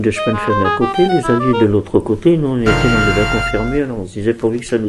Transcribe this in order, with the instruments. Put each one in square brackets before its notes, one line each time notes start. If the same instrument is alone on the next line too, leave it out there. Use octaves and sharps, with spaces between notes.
[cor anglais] D#5
G#3
C5
G#4
G4
G5
F#5
E4
D5
A#4
[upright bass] F#1 B2 [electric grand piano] D3 D#3 F3 [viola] F5 [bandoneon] F6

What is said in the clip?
de chemin de fer d'un côté, les Alliés de l'autre côté. Nous, on était dans les wagons fermés, alors on se disait pourvu que ça nous